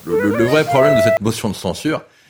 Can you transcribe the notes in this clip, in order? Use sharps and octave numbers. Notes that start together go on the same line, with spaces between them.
A4
B4
A#4
D5
C#5
D#5
F5
E5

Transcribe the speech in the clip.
Le, vrai problème de cette motion de censure.